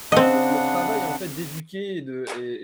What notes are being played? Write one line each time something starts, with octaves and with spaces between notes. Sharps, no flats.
C#3 C4 D4 D#5 F#5